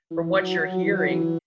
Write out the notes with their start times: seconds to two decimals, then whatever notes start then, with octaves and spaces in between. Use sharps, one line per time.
0.11 E3
0.34 F#3
0.59 F#3
0.83 E3
0.94 F#3
1.07 E3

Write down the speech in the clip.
from what you're hearing